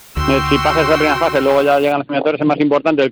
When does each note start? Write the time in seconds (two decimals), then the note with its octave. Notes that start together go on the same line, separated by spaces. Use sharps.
0.17 D2 F#4 G5 C6 E6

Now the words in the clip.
eh, si pasa esa primera fase, luego ya llegan los eliminatorios, es más importante el